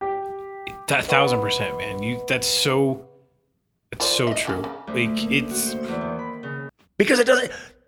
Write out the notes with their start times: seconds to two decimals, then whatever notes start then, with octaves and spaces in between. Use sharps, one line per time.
0.01 G4
1.08 B4 D#5 F#5 B5 C#6
4.00 F4 C5 D5
4.27 D#5 E5
4.45 A#3 C#4 E4
4.64 C#3
4.87 D2
5.05 A3
5.18 A#3
5.51 F#4
5.66 C5
5.88 E2
6.01 D#3
6.19 B5
6.43 C#3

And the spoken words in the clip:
That thousand percent, man. You that's so that's so true. Like it's because it doesn't